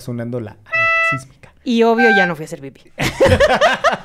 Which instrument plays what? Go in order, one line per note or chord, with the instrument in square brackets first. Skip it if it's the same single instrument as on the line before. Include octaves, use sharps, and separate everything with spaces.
[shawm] E5
G5